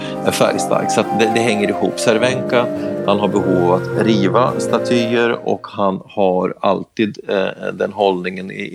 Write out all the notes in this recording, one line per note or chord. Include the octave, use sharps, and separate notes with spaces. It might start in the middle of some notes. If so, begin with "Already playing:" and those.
Already playing: D3 G3 C4 D#4
G5
D3 G3 C4 D#4 G5
F5
G5
F3 C4 F4 G5
G5
F5
D5
F3 C4 F4 D#5
F5
D#5
D5
G2 D3 F3 G#3 D4 D#5
D#5
G2 D3 F3 G#3 D4 D5
A#4
C5
F2 C3 F3 C4 A#4
F2 C3 F3 C4
A#2 G#3 C4 A#4
D5
C5
D#5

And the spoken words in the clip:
är färgstark. Så det, det, hänger ihop. Cervenka, han har behov av att riva statyer och han har alltid eh, den hållningen i,